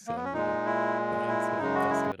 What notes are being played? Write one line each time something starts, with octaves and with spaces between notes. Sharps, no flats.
A#3
B3
C#4
A#2 G#3 D#4
E4
E4
F#2 C#3 G#3 D#4
F#4
E4